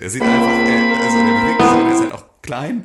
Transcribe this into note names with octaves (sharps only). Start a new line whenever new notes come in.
C#2 A#3 C4 B5
A#4
B3 C4 E4